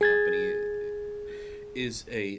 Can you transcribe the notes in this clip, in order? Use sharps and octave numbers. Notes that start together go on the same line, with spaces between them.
G#4 G#6 A6